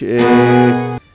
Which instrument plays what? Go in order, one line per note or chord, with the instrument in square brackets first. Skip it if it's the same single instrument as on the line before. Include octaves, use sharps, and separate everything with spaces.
[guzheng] B2 A#3 [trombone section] B3 [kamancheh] G#4 [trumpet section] D#5 F#5 G#5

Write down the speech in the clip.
Eh,